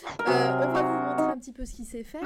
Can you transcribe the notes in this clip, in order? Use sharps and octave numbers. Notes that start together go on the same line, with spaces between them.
A#4
C3 F#3 G#4
F#4
D#4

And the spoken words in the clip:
on va vous montrer un petit peu ce qu'il sait faire.